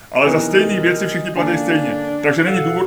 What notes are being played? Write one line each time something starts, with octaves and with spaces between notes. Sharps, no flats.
C3 E3 B3 C4 D#4 A#4 D#5
D3 A#3 C#4 D4 G#5
B2 A4 F5 F#5